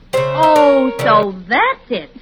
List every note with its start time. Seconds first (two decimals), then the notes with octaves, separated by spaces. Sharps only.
0.13 C#3 G3 C5 E5
0.43 E5
0.56 A#4 C#5
0.99 C#3 E3 G3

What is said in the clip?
Oh, so that's it.